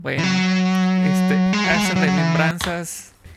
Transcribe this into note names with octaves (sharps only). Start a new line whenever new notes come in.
E3
F#3
G#3
F#3
G#3
F#3
F#3
F#3
E3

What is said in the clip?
bueno, este, hace remembranzas